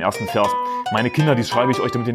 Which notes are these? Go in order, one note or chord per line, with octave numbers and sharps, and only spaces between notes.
A#4
F5
B3
F#5
B4
F3
G3
G4